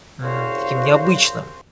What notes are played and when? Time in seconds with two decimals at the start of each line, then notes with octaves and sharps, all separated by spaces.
0.23 C2 C#3 F#4 C5 F5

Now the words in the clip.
таким необычным.